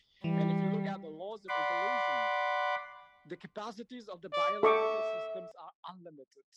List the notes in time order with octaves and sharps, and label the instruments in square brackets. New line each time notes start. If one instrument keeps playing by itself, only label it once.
[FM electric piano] E3 [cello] G3
[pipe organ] D5 F#5 B5 C6 D6
[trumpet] D5
[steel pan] A4 C#6 D6 [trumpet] E5